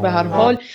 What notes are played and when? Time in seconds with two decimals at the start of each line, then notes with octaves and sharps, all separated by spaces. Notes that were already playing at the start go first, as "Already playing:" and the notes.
Already playing: G#2
0.30 E3 G3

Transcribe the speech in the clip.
به هر حال